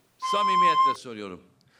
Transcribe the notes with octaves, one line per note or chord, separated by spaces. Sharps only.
C6